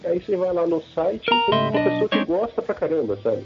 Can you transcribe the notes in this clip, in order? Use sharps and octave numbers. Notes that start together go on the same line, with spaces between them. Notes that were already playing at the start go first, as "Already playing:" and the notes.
A#4 A#5
G#2 C#3 G4 D#5 E5 C6
B1 D4 D#5
G#3 C4 D4 D#4 C#5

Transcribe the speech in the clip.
Aí você vai lá no site, tem uma pessoa que gosta pra caramba, sabe?